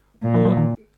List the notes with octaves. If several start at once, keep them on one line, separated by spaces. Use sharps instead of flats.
A#2
F3
F#3
D#3